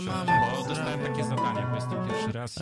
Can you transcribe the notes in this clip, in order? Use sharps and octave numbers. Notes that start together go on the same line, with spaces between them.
C3
F#3 A5
B3
C3
B3
A3
B2
F#3 B5
B2
B2
F#3
A3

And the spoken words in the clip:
mamę Bo pozdrawiam. dostałem takie zadanie, bo jestem pierwszy raz